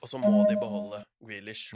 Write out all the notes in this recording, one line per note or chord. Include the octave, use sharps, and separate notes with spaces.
G#3